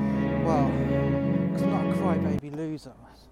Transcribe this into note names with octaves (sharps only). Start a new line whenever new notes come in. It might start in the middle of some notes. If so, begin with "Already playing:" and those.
Already playing: D#2 C#3 E3 G#3
C#4
C4
C#4
F#2 C#3 E3 G#3
C#4